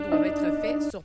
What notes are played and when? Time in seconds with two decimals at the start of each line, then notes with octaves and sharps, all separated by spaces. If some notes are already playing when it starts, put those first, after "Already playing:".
Already playing: D4
0.12 D#4